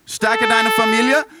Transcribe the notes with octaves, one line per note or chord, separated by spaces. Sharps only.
A4